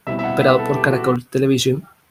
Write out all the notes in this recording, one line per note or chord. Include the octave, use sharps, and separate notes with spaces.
B2 G3 C4 E4 E5
E5
F#5
E5
B4
A4
G4
G4
F#4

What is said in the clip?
operado por Caracol Televisión,